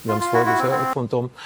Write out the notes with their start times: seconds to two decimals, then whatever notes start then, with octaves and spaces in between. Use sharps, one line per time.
0.08 F4
0.21 F4
0.34 E4 F#4
0.46 E4 F#4
0.59 C4
0.71 C4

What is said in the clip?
Wir haben es vorher gehört von Tom.